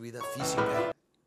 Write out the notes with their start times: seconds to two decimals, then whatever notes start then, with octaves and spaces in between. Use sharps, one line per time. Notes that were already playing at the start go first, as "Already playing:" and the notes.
0.20 C#5 C#6
0.40 C#2 E3
0.57 A#1 A2 G#3 B4 B5 F6
0.74 F4 B4 D5 E5